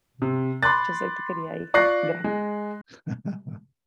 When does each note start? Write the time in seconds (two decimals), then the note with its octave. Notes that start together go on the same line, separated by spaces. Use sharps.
0.22 C3
0.63 B5 C6 D6 F#6 A6
1.74 F4 D5 C#6 F#6 A#6 C7
2.24 G#3